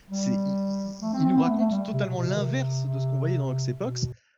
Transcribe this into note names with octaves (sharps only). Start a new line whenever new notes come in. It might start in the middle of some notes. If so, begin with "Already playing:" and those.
G3
A3
C4
C4
B3
A3
A3
G3
C3
B2
B2
C3
D#3
C3
C3
B2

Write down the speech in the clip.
Il, nous raconte totalement l'inverse de ce qu'on voyait dans Oxepox.